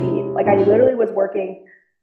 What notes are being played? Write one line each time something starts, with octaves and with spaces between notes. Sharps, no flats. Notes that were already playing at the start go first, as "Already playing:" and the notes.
Already playing: C3 F3 G#3 C#4 E4
A2 F3 A3 D4 G4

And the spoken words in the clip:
Eve. Like I literally was working